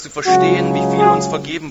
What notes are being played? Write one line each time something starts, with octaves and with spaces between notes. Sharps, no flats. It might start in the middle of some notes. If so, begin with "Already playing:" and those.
C#2 C#3 F#3 F#4
G#4